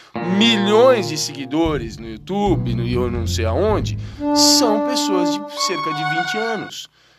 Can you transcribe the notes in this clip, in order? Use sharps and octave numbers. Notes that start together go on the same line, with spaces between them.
A#2
D3
B1
F2 F3
F2
G#1 G#3
D4
C#6
F#5